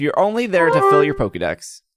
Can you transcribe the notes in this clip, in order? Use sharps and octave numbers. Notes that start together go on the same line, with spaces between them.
E4
A#4
C5
G4